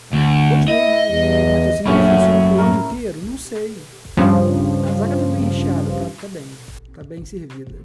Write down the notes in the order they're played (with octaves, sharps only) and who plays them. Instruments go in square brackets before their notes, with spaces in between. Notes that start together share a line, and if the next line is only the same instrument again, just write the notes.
[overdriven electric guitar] D2
[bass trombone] E4 [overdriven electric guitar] D#5
[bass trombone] E2
[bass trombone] A#1 [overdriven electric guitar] F#2 [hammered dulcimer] A2 C#4 E4
[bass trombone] F#1
[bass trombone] A2 [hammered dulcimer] A#4
[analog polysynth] G2 C#3 F3